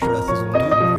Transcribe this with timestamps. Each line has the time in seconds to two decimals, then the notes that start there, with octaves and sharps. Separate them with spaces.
0.02 F2 A#4 A#5
0.28 F3 C#5 C#6
0.54 F2 D#5 D#6
0.71 D#5 D#6
0.80 F3